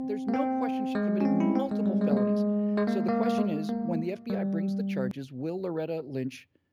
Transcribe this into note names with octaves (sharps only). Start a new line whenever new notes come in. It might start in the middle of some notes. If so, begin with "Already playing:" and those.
Already playing: C4
A#3
C4
G#3
C#4
C4
E4
C4
G#3
G3
G#3
A#3
G#3
G#3
A#3
A#3
A#3
G#3
A#3
G3